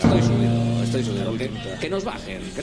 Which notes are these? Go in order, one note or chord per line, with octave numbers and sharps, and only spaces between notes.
A#2 D3 A#3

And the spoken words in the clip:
Estoy subido, estoy subido. Que, que nos bajen, que